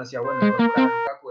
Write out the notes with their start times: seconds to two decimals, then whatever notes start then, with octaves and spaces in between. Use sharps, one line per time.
0.25 C5
0.42 G#3
0.59 A#3 A#4
0.77 C4